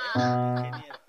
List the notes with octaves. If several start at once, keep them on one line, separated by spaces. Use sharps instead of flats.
B2